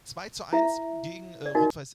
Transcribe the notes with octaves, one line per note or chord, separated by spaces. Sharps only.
E4 E5
D5
D#4 F#4 A#4 D#5